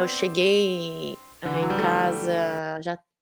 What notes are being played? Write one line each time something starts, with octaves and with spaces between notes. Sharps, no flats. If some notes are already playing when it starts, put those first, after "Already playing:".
Already playing: B3 C4 D4
D3
E3
F#3
G3
A3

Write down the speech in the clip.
Eu cheguei é, em casa, já